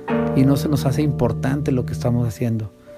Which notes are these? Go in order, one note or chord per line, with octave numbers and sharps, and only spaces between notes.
D#2 A#3 A4 A#4 G#5 A#5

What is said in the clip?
y no se nos hace importante lo que estamos haciendo